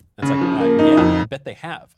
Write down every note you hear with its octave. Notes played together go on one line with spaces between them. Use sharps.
C#3
F3
A#3
D#4
F2